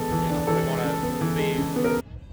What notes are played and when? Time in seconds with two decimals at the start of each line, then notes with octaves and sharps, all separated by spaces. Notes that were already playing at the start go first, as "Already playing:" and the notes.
Already playing: E3 G#3 B3 A4
0.12 E3
0.30 D4
0.47 E3 A4
0.66 G#3
0.84 C#3
1.03 B3
1.21 E3
1.39 G#3
1.58 C#3
1.76 B3
1.84 A#4